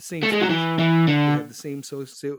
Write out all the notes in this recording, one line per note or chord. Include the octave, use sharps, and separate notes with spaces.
A3
G#3
F#3
E3
E3
D3